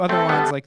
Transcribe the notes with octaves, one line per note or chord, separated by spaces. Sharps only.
A3 C4 A4
G3 B3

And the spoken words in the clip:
other lines like